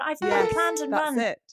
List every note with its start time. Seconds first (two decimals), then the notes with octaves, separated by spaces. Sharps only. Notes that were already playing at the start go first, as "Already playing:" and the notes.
0.22 F#4
0.31 A#4
0.40 A4